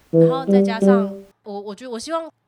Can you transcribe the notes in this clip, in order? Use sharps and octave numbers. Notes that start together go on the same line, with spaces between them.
E3
G3
G3